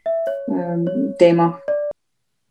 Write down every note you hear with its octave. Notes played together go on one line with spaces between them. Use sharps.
E5
C#5
C#5
D5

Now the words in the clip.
ähm, teema.